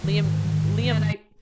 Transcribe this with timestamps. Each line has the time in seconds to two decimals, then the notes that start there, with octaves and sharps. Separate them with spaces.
0.04 D#3
0.24 G#2
0.45 D#3
0.64 G#2
0.84 D#3